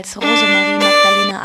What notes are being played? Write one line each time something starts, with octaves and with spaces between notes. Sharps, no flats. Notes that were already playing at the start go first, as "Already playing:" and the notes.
D4
D5